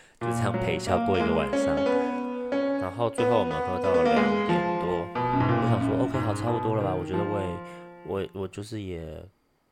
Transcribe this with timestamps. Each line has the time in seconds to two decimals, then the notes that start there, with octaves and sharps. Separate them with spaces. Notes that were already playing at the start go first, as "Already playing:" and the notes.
0.21 A#2
0.54 F#3
0.87 A#3
1.14 A#3
1.20 G#3
1.53 C#4
1.77 C#4
1.86 B3
2.52 C#4
3.18 B3
3.51 B3
3.84 B3
3.94 B3
4.05 A#3
4.16 G#3
4.49 F3
5.15 B2
5.33 F#2
5.40 G#2
5.49 A#2
5.81 F#2
6.14 G#2
6.47 B2
6.80 D#3
7.13 F3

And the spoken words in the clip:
就这样陪笑过一个晚上。然后最后我们喝到两点多，我想说 OK 好，差不多了吧？我觉得我也我我就是也。